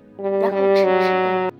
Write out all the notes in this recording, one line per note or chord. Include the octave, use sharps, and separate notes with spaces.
G3
G3
F#3